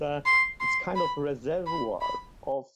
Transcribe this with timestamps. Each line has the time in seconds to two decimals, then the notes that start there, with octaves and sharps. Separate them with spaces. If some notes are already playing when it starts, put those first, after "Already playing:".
0.26 C6
0.60 C6
0.96 B5
1.66 B5
2.01 B5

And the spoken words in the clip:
a, it's kind of a reservoir of